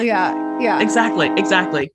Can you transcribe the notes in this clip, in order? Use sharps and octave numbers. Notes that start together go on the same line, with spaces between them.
E3 G#3 C4 D#4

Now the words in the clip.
Mhm. yeah yeah. Exactly exactly.